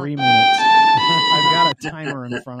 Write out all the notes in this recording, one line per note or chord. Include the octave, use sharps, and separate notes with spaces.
G5
A5
B5